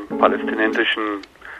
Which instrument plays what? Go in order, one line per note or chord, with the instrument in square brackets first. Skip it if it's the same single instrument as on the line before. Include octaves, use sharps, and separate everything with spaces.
[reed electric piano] A3 A#3 C#4 G#4 A4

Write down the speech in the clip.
palästinensischen